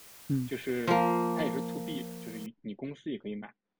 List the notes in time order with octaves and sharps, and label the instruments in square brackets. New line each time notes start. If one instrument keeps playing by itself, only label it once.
[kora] F3 A#3